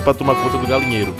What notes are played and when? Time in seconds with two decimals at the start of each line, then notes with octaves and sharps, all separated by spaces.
0.19 F#4
0.63 G4 D7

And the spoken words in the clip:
para tomar conta do galinheiro.